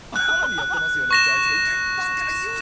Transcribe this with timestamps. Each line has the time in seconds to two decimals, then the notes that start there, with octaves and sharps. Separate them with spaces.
0.16 F#6
1.11 C#6 A#6 E7